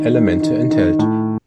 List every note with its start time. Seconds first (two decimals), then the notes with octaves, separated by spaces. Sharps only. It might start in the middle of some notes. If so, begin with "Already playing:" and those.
Already playing: D#3
0.14 D#3
0.42 D#3
0.71 D#3
0.99 A2